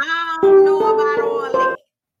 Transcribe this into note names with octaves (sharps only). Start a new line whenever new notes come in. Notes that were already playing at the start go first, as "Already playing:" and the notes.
G4
A4
A#4
C5